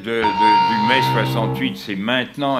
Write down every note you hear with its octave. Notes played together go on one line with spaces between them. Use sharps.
C2 A#5